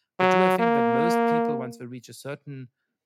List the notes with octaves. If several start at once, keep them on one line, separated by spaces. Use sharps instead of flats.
F#3
A#3